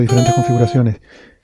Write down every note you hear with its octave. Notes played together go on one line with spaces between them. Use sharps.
G4
E4
F4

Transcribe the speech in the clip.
diferentes configuraciones.